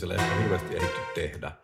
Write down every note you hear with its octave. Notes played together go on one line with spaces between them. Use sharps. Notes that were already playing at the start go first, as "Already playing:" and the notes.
F2 E3 F#4 B4 C5 A#6
A#4 C5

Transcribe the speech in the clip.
Siellä ei ehkä hirveästi ehditty tehdä.